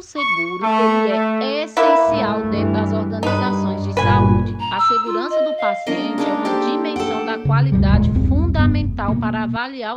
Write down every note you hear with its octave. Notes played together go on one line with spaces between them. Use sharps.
C#6
A3
A3
A#3 E4 B4
A2 A3
G2 E3
G2 D#4 B4
G1 A#2 B4 G#5
A#5
E6
F4
D#5
F5
A#3 C#4 D4 A#4 D#5
G#3 A#3 D4 D#4
G4 A4 C5
A4 F#5 G5
C#3
G1 D2 B2 G3
E1 A#2 G#3
B1 E2 G2 C4
F1 G2 B3
B2 A#3